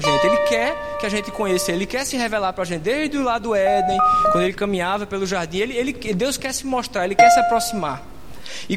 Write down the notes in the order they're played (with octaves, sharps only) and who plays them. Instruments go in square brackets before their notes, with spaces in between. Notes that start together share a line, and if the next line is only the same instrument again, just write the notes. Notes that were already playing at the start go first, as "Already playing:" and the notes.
[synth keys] D5 A#5
[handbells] F#5
D#6
D#5
[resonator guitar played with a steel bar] F5